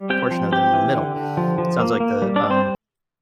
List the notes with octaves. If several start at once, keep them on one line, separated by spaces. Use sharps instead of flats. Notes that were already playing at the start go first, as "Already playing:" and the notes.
Already playing: G3
C4 G4 G5
F3
C4 G4 G5
E3
D3
D3
F3
F3
A#3
A#3
G3
D4 D5
G3
C4 C5